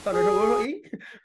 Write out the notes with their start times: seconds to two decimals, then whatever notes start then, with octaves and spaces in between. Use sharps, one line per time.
0.13 G#4